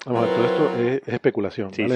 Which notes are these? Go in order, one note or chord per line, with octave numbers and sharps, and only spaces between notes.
F#3 C4 E4 F4 A#4 B4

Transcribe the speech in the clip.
Vamos a ver, todo esto es, es especulación, Sí, ¿vale?